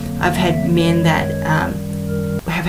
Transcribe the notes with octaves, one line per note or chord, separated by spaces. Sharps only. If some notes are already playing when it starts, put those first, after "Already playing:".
Already playing: F2 D3 F#3 A#3
E5
F#2 D#3 G#3 C#5
F#2 D#3 G3
A#4